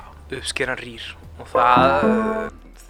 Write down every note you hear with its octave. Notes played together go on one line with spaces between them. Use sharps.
C5
F2
A3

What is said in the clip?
Já, uppskeran rýr og það uh,